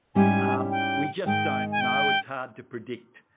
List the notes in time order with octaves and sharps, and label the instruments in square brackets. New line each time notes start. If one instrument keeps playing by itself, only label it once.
[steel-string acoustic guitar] G#2 G3 C#4 E4 G4 [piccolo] G#5
[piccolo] G5
[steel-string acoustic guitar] G#2 D#3 G#3 D#4 [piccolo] G5
[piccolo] G#5
G5